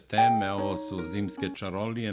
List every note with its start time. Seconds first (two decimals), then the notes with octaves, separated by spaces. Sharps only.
0.18 G#4 D#5 G5
0.58 D#4 C#5
0.98 A#4
1.37 C#4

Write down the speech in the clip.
teme. Ovo su zimske čarolije,